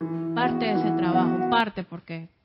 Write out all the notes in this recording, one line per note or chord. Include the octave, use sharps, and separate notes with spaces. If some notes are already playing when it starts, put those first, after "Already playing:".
E3
B3 F#4
E3
B3 F#4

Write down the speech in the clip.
parte de ese trabajo, parte porque